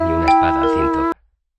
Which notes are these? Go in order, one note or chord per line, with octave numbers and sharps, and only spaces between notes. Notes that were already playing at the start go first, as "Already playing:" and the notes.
Already playing: E4 E5
G5
A#4